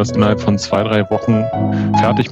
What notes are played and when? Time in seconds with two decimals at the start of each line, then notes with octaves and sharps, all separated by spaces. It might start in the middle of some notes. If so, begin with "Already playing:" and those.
Already playing: E1 E2 B2
0.09 C#5
0.15 B4
0.43 C#5
0.70 E5
0.91 E5
1.11 C#5
1.23 C#5
1.33 E5
1.53 G#1 G#2 E3 F#5
1.94 G#5